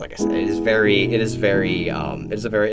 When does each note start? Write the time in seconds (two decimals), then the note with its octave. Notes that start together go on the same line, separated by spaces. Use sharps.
0.19 G#3 B3 E4 G#4
0.85 B2 A3 E4
1.53 E3 G#3 D#4 F#4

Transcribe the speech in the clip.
like I said, it is very, it is very, um, it is a very,